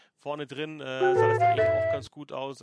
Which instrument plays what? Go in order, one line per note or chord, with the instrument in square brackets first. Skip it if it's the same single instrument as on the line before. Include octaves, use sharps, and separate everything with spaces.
[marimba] F#4 G5 F#6
[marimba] A2 B4 [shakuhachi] A4
[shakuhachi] F5
[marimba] F#2 A4 A6 [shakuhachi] E5